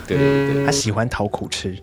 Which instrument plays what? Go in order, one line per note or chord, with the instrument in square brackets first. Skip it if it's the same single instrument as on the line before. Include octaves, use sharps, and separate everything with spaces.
[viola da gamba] C#3